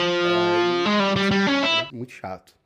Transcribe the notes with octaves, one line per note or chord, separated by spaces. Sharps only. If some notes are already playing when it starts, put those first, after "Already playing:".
Already playing: F3
G#3
G3
G3
G3
C#4
E4